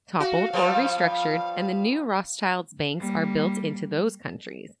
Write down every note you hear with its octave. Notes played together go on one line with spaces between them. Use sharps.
F#4 F5
F3 G3 B3
G3 A#3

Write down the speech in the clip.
toppled, or restructured, and the new Rothschilds banks are built into those countries.